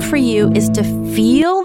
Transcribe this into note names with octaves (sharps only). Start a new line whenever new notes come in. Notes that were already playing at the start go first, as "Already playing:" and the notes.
Already playing: A2 E3
A2 E3